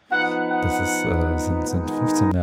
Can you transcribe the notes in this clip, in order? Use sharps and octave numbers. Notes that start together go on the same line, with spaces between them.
F3 B3 D#4 F#5
F#5
D#3 G#3 B3 D#4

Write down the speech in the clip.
das ist, äh, sind, sind 15 mehr,